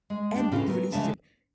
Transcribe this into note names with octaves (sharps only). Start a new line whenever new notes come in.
G#3
D#2 D4 G5
A2 C#3 E3 C#4 F4 G#4
A3 B3 A#4
D#2 C#3 G#3 C#4 E5 A5